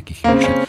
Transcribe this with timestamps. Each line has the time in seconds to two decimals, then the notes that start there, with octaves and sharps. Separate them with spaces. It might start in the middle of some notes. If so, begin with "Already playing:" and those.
0.24 A#3
0.28 C#3 C4
0.44 C#4